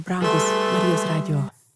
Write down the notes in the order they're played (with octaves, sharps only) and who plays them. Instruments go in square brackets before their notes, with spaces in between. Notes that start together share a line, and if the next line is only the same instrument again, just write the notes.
[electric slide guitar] G3 [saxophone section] A3 G#4 B4 [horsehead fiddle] A4 [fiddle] E5 C6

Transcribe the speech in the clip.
brangus Marijos radio